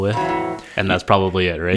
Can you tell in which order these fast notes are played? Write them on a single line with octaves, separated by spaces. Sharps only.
F2 F#3 E3 C#3 A2